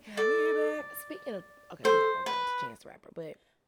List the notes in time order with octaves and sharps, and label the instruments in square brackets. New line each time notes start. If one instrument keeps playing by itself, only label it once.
[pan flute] A4 [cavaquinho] D5
[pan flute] A4 [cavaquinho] C5
[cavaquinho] B4